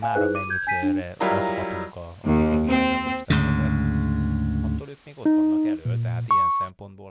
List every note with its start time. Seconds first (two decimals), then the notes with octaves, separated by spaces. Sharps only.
0.02 F5 G#5
0.15 D#4 E4 G#4 B4 C5 F#6
0.35 D6 D#7
0.50 G6 G#6
0.67 G#5 G6 B6 D#7
0.82 D4
1.20 F#3 G3 E4 F4 A#4 D#5
2.24 D#2
2.69 C4
3.30 D2 G#2 C#3
5.25 D#4
5.85 A#2
6.31 C#6